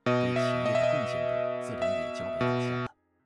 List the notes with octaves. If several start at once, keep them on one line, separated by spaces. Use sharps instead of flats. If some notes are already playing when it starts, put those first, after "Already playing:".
B2 D#5
E5
D#5
E5
D#5
E5
B2